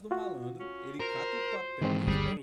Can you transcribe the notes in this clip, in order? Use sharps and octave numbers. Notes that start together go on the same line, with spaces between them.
F4 F#4
C#4
A#4 C5
G#2 D#3 E3 G#3 C4
G1 D#2 G3 G#4